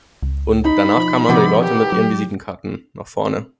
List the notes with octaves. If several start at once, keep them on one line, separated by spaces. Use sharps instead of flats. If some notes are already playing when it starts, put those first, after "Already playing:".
C#2
D#4 B5
F3
C3 D#3 F3 B3
G4
F#3